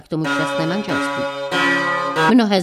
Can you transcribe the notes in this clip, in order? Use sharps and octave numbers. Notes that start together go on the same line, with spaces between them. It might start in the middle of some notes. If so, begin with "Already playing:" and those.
C#3
C#3
C#3 F3
D#3